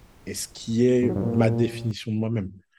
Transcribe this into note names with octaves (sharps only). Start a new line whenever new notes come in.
G#2
F#3
G2
A#2